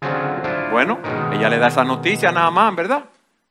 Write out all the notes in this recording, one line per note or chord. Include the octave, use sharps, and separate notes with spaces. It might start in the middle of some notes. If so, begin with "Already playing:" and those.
D3 F#3 C4 C#4 F4 G#4
D4 E4 F4 C5
B2 D#3 G#3 C#4 D#4 A#4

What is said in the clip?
Bueno, ella le da esa noticia a Naamán, ¿verdad?